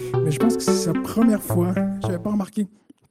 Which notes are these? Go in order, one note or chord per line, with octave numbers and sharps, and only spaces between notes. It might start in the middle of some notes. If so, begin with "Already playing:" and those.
Already playing: B2 F#4
B2 G4
C4 F#4 A4
G3 F#4 A4
C4
C4
A2
G3
A2